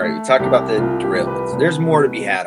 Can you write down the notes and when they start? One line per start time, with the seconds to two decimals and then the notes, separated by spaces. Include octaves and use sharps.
0.01 A3
0.39 C2 G4
0.77 C2 F4
1.02 G4
1.15 C2
1.27 B4
1.52 C2
1.91 B2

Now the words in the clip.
right, we talked about the derailments. There's more to be had